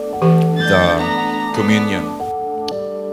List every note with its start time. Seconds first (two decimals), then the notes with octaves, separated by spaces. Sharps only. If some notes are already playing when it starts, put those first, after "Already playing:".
0.22 E3 G4
0.58 G6 A6
0.96 B3 A#5
1.53 B3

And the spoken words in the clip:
the communion.